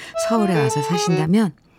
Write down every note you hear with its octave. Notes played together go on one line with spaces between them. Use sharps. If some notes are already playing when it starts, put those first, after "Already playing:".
E5
F4
A3
A4
G#4
F#3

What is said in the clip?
서울에 와서 사신다면